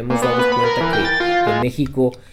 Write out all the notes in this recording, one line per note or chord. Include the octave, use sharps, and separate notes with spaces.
A#2
B3
B4
B5
A#4
E3
G5
A6
F4
G#3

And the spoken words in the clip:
hemos dado cuenta que en México